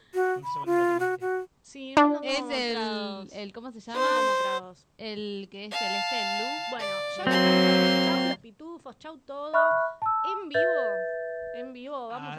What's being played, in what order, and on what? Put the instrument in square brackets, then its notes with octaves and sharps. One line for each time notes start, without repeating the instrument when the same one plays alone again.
[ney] F#4
B5
F4
F#4
F#4
[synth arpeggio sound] D4
[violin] C5
[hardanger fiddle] F5 A5
D5
[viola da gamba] F#3 [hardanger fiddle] A#3 C6 [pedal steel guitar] C4
[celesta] E5 B5 C#6 F6 F#6
A5 E6
B4 E5 G6 A6